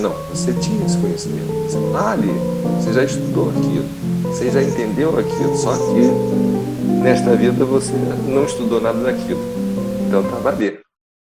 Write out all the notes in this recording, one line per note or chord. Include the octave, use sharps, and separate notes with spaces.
C5
D#2 C#5
D3 F3
D#2 A#4
D3 F3
F#2 G#4
D#3 F#3 A3
F#2 A4
D#3 F#3 A3 C5
B4
D2 A#4
D3 F3 A#3 D4
C5
D2 B4
D3 F3 A#3 D4
C3 C5
D#3 G#3 C#4
C3
D#3 G#3 C#4
F2
C3 F3 A3
F2 B4
C3 F3 A3
F2 A#4
C#3 E3
F2 A4
A#4
C#3 E3 A4
G#4
B2 G4
A4
C5
G3 B3 D4 B4
A4
B2 G#4
G3 B3 D4
B2 G4
D4
G3 B3 D#4
F4
B2 F4
G3 B3
B2
F#3 A3
G4
B2 F#4
F#3 A3
C5
A#2 B4
F#3 A#3
A#2 C5
F#3 A#3
A#2 B4
G3 C4
A#2 C5
G3 C4
G2 C5
D5